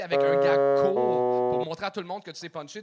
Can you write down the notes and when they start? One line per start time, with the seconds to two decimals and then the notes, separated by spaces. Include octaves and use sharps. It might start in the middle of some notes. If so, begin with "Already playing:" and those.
0.12 C#3
0.96 B2